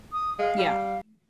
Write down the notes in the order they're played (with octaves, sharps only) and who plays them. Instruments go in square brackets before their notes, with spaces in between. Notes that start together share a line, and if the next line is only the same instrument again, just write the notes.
[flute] D#6
[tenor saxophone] G#3 [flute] F5
[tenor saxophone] G3